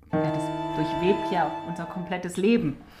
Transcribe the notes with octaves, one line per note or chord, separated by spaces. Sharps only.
D#3 E4 A5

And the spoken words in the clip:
ja, das durchwebt ja unser komplettes Leben.